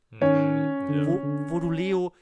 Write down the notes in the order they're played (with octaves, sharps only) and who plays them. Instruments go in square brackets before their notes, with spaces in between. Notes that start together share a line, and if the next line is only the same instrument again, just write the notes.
[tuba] D#3 [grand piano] C#4 C#5
[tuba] D3
D3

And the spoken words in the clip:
Hm, ja. wo, wo du Leo,